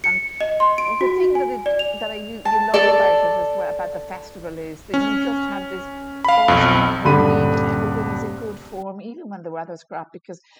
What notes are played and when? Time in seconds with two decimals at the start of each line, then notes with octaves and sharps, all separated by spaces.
0.04 C#7
0.41 D#5
0.60 C6
0.78 D7
1.01 F#4
1.35 G#5
1.66 D5
1.79 F7
2.45 A5
2.74 A4 D5
4.94 C#4
6.24 F5 B5
6.48 B1 F2
7.04 D#1 G2 D3 B5 D#7